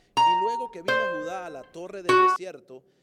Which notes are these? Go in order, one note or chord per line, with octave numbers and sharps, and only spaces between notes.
A#5
C5
F#4